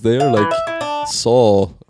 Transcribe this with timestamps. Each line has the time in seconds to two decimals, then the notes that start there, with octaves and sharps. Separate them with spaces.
0.20 F5
0.37 E3
0.51 E5
0.67 E4
0.81 D4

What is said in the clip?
They are like saw,